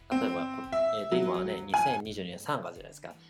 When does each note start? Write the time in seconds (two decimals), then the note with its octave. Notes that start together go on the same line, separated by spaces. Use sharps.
0.12 C4
0.72 E5
1.12 F#3
1.74 G#5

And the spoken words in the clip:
例えば えー、と今はね、2022年3月じゃないですか。